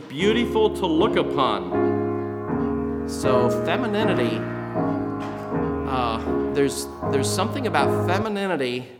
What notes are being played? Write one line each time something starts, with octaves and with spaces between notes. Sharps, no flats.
D#2 C#3 F3
C#2 C#3 F3 G#3
G#2 G#3 C#4 F4
D#2 C#3 A#3
A#2 G#3 D#4
A#1 A#2 A#3 D#4
G#1 G#2 D#3 C#4
D#2 C#3 A#3
C#2 C#3 G#3 C#4 F4
G#1 G#2 D#3 G#3
G#1 G#2 G#3 F4